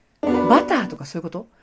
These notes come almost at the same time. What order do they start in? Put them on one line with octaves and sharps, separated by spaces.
D4 B3 F#4 B4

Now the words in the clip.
バターとかそういうこと？